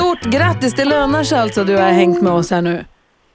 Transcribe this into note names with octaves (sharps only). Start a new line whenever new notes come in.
F#2
G#2
B2
A4
A2
E3
F4
D2